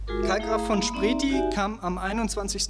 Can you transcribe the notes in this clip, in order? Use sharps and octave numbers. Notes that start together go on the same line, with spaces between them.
G#3 F4 F#4 G#4 A#4 D6
E5
A3 E4 G#4 F5 A#5 D#6
A#3 B5 D#6
C4 D#4 D5 E5 A#5
D#4 F#4 G4 D5 E5 G#5